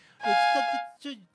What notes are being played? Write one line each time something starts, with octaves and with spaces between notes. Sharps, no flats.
F5 G#5